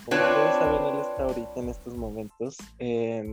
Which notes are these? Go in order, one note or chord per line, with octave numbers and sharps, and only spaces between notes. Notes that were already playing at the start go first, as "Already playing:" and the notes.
C4 D4 F4 B4 C#5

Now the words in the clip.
Como ustedes saben, él está ahorita en estos momentos